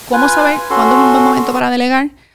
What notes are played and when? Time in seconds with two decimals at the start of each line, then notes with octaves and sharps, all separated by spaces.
0.13 F4 B4 G#5
0.70 C#4 F#4 A4 C6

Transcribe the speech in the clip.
¿Cómo saber cuándo es un buen momento para delegar?